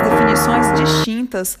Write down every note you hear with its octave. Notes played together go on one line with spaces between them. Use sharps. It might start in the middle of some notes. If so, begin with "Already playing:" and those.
Already playing: A#1 C#5
D#2
D#2
D#2
D#3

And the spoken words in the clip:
definições distintas,